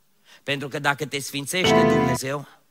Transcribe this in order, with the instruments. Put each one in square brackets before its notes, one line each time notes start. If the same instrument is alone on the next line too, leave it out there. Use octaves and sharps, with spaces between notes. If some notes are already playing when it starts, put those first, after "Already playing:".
[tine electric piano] E2 C3 [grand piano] A3 C#7 F#7 [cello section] B3 E4 F4